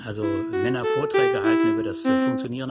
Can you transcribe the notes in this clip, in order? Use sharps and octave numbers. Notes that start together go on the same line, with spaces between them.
E4
F#4
A4
G4
E4
C4